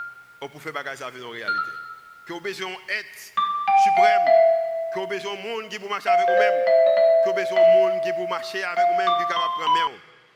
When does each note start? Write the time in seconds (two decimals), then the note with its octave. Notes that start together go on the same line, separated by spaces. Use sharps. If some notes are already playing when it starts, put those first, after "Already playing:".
Already playing: F6
1.48 F6
1.58 E6
3.37 D6
3.68 G5
3.97 F5
4.27 E5
6.07 F5
6.28 C5
6.37 D5
6.67 E5
6.87 D5
6.97 E5
7.56 E5
8.77 F5
9.07 D6
9.36 C6
9.67 B5